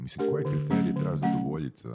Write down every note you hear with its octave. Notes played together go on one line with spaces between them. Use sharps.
A3 D4 G4 A#4
D3
F#3 A3 C#4
D3
F#3 A3 C#4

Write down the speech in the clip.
Mislim, koje kriterije trebaš zadovoljiti?